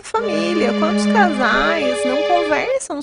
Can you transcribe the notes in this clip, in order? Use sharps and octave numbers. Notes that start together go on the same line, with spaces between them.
G#3 D5
G#4 D5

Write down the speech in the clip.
família. Quantos casais não conversam